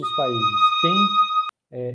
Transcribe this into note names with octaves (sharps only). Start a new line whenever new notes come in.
D#6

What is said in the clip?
os países têm, é,